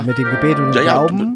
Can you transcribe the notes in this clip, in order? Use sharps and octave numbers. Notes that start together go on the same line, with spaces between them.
A#4
F2 D3 F3 A3 G4
D5
G2 D3 A3
D3 A3